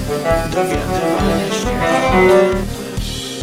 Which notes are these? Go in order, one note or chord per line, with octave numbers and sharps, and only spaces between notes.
D3
E3
F#3
D3
F#3
E3
D3 G3
E3
A3
B3
E3 B3
C4
C4
F#3 B3
G3